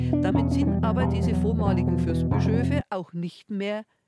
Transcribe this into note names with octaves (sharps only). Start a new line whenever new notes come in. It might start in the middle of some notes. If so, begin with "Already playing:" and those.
Already playing: E2 B2
D4
E2 B2 C#4
C#4
F#3
G3
F#3
E2 B2 G3
F3
F#3
F3
E2 B2 F#3
F3
E3
F2 C3 F3
G3
F#3